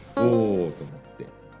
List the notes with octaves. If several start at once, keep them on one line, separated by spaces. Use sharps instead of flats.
C#4
F3
C4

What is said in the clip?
おおと思って